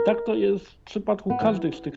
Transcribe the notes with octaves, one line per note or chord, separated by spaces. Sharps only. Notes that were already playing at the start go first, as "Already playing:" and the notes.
Already playing: A#4
B3
E3